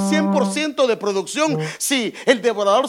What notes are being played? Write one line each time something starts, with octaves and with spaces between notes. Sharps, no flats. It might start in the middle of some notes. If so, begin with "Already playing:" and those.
Already playing: G3
D#3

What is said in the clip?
100% de producción si el devorador